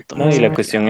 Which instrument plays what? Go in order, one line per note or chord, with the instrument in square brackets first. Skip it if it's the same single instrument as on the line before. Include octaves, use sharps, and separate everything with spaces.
[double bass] D#3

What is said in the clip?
No, montones y en la cuestión realidad.